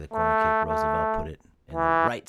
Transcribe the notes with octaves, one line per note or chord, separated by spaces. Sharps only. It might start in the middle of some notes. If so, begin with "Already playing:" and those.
A3
A3
E3